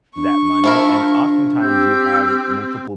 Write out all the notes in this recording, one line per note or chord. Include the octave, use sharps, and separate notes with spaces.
D4 C#6
F3 E4 A#4
C4 G4 E6 G6